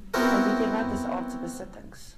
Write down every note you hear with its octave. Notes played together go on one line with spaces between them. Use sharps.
B3 C4 E4 F#4 A#4